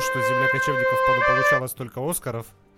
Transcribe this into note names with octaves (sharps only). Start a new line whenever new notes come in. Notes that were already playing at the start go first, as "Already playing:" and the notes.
Already playing: C5
C5
D5